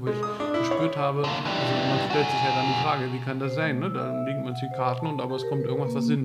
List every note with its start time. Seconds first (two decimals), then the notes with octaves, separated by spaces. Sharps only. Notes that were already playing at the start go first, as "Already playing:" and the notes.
0.07 G#3
0.23 D#6
0.40 D4
0.54 E4
0.71 C#5
1.24 D3 A#3
1.45 E3 G3
2.10 F#4 G#4
3.45 C5
3.62 A3
3.86 E6
4.01 E5
4.51 F#5
4.71 C5
5.00 A5
5.30 G4
5.43 A#4
5.60 B4
5.86 A#3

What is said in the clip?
wo ich gespürt habe, also man stellt sich ja dann die Frage, wie kann das sein? Ne? Da liegen man die Karten und aber es kommt irgendwas, was Sinn